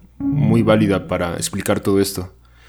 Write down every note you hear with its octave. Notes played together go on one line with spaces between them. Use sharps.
C#4
D3
F3
C4
E3